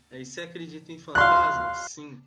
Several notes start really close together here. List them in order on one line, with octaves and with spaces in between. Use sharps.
F#6 C6 F5